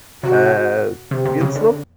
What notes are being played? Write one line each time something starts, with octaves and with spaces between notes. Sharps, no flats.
C3 F#4
C3 G4
C3
C#3
D3